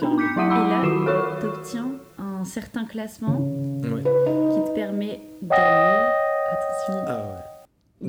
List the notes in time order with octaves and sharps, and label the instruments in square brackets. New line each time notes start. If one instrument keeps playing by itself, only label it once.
[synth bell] B3 D4 D#4
D6 G6 B6 C#7
F#3 E4 E5 F#5 D#6 D#7
F#5 B5 D6 E6
D#3 F4 F#4 C7 E7
A4 A#4 C#5 C#6 E6
[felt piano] C#3
B4
D#4
[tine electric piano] C#5 D#5 F#5 G5 D#6 A#6